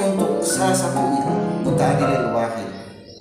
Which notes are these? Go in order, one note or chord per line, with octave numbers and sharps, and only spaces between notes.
E3 D4 F4 A4 B4 C#5
C3 F#6
C4 C#4 G4 F5 G#5
D3 E3 F3 G#3
D#1 D#2 C#3 B4
C5 D#5 F5 E6 F6